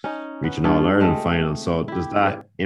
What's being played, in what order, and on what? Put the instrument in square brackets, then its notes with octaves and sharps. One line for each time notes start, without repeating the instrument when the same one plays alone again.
[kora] C#4 D#4
B3
G2 F4 G#4 A4
G#3 A3 C4 D#5
E4 G4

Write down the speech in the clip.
reach an All Ireland final. So does that yeah.